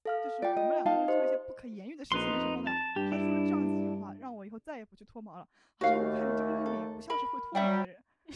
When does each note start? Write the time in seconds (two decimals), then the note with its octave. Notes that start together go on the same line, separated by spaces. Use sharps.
0.05 A4 F5 F6
0.42 F4 D5 G5
0.57 D#5
0.86 D#4 F5 A5
1.08 G4 C5 D#5
2.12 A#1 D#4 B4 C6
2.32 F2
2.67 A5
2.96 G2 G4
3.12 D4 E4
5.81 D#2 A3 F#4 F5
6.66 A4
7.10 A#4 B5
7.55 F#3 G3 E5 F#5 G5